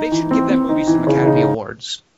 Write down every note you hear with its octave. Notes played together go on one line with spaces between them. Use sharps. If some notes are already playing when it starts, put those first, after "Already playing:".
Already playing: D#4
E3
C4
C4
D#4
E3
C#3
D#4